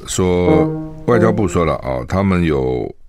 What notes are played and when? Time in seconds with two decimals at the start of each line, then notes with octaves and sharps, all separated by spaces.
0.47 D#3
1.11 F3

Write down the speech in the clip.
说外交部说了啊，他们有